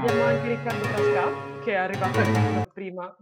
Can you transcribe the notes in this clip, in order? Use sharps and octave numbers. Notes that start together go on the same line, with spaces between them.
C#3
C#3
B2
C#3
C3
B2
A2
A2
G#2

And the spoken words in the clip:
abbiamo anche Riccardo Frasca che è arrivato Prego. un pochino prima.